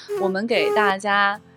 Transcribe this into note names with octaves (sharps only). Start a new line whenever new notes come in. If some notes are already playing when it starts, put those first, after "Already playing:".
G#4
F#4
G#4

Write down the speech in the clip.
我们给大家